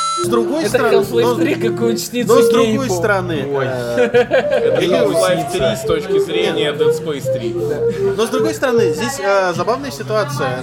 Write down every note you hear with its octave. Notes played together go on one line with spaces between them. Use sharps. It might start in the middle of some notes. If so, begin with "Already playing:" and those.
F4
A4
G4
F4
E4
F4
A#4
D5
A#4
C5
D5
E5
F5
E5
A4
G4
A4
A4
A#4
C5
F4
A4
A#4
G4
A4
A#4